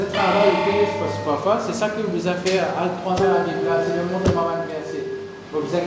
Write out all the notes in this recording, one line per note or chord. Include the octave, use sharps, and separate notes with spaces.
D5 D#5 A5
G4 G#6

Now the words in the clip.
êtes travaillé au case parce que parfois, c'est ça que vous avez fait à trois ans à la Bible. C'est le monde de ma verset. Vous avez